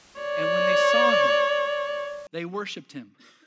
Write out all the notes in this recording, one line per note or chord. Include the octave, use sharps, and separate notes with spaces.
C#5 D5